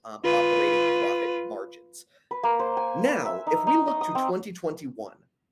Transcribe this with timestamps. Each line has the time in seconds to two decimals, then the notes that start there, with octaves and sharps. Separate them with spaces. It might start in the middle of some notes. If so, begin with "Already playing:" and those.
0.24 F4 B4
2.31 B4
2.43 A#3
2.59 C5
2.77 G#5
3.09 B4
3.25 E5
3.47 D#4
3.67 D#4
3.87 D#5
4.01 D#6
4.15 C4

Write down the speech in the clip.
um, operating profit margins. Now, if we look to 2021,